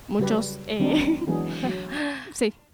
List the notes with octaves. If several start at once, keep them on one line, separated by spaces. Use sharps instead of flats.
C#3 F#3 G3 G4 B4
D#3 F#3 G#3 C4 D4 D#4
E3 F#3 G#3 B3 D4 G#4
F#3